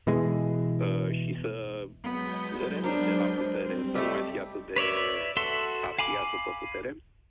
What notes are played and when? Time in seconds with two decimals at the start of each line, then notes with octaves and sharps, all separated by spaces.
0.07 B2 E3 G#3
2.04 F#3 G#3 B3 G6
2.84 B3 D4 A#4 C5
3.64 G3 C4
3.95 G3 A3 G4 D#5 A5 D6
4.76 B4 C#5 D5 E5
5.37 F#4 A4 E5 C6
5.99 F5 G#5 B5 D6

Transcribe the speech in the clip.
uh, și să renunțe la putere, să nu mai fie atât de actiaș după putere,